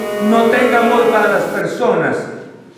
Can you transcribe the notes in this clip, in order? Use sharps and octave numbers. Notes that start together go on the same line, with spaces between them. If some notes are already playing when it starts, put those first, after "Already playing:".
Already playing: C#3 G#3 B3 F#4
F#2 D3 A3 C#4
E3 B3 D4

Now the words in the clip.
no tengo amor para las personas,